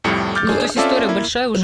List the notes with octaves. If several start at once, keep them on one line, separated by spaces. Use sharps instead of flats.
C2 F2 A2 G3 C#7
D6 F6 G6 A6
D4 G#4
C4 C#4 F4 A4 D5 E5
A#3 E4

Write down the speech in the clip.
ну, то есть история большая уже.